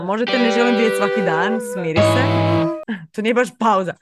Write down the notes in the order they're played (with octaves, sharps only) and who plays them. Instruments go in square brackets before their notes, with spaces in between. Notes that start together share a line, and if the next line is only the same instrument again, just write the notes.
[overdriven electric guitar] G4 D5 [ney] B4
[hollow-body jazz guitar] G#2 [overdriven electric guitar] E3 C#5 [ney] E4 [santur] D#5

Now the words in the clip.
Da. Možete ne želim vidjeti svaki dan, Da. smiri se. To nije baš pauza.